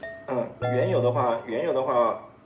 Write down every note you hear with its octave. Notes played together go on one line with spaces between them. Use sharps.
E5
A#2 B4 D#5 F#5